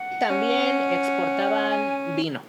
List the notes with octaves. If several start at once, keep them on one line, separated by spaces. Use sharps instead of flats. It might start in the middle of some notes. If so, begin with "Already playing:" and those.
Already playing: F#5
C#4
G#5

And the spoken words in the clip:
También exportaban vino.